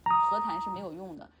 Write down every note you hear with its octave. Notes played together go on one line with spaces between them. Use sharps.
A#5 D#6